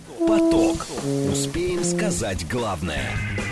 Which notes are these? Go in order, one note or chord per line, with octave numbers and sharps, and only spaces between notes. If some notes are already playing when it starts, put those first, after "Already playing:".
E4
C#3
F3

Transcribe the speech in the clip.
Поток. Успеем сказать главное.